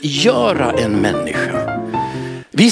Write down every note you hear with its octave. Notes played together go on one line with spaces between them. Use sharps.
D3 F3
G1
F2 D#3
F1 C5
D#2 D3 F3
D2 D5
C3 F3 D5
A1 D#5
F5
A2 F3
C2 A5
C3 F3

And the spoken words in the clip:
göra en människa. Vi